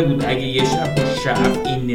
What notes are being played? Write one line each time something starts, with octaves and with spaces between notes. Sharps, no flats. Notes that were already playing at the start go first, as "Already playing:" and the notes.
Already playing: B4
D3 A3 C4
D3 A3 C4 A5
G5
E5
D3 A3 C4 C5
B4
B2 G3 C4 B4
C5
A4
F#4